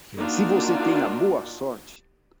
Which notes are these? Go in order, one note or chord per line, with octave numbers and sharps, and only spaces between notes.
A#3 D4 D#4 F4 F#4